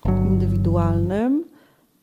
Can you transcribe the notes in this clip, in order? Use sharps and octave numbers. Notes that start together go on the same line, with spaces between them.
G1 F#3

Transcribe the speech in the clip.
indywidualnym,